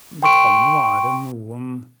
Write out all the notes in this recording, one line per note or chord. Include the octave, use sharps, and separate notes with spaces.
G5 C6 C#6 D7